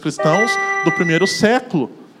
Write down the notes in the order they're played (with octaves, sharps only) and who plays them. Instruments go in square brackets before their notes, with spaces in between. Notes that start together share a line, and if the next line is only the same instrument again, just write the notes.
[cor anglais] G4 [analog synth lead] D#5
[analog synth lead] B6